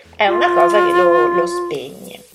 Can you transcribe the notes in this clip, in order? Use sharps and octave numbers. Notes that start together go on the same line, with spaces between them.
F4